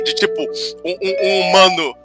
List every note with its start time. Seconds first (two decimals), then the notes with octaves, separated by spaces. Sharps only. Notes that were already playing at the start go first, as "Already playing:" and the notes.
Already playing: A4
1.07 C#5
1.18 D#5
1.30 F#5
1.40 A5
1.52 F#5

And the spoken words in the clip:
de tipo, um, um, um humano.